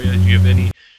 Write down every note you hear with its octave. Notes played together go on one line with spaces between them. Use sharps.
F#2